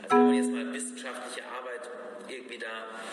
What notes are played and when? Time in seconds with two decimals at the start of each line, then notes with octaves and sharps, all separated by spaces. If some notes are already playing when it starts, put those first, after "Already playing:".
0.10 B3 G#4 F#5 E6